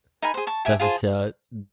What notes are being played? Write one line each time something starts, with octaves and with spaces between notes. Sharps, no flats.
D#4 A#4 G#5 B5
G#4 C5
A5 C#6
G4 E5 G#5
F4 G#4 C5 A5